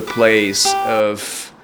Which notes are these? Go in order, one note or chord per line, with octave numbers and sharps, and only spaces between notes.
B4 D6
B4
G4